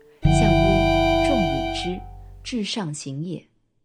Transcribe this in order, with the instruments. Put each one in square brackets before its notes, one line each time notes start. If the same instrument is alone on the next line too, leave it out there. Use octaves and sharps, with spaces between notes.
[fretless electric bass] F#1 D3 F3 [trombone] E4 [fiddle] F#5 G5